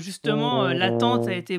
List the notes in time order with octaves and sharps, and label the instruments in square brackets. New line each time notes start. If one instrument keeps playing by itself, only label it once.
[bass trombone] D3
C3
A#2